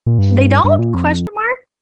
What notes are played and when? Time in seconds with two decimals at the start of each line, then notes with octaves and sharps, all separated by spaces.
0.06 A#2
0.18 G2
0.64 G2
0.79 A#2
0.94 F2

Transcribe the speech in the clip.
they don't? Question mark.